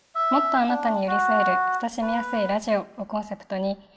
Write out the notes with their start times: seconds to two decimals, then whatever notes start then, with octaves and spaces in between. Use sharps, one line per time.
0.15 E5
0.68 D4
1.07 F#4
2.02 B4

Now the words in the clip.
もっとあなたに寄り添える親しみやすいラジオをコンセプトに、